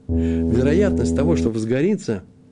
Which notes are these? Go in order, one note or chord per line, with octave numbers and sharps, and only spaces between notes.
E2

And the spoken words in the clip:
Вероятность того, что возгорится,